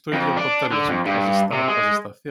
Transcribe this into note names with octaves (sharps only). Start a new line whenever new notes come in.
F2
D4
D3
F2
G2
C3
G#3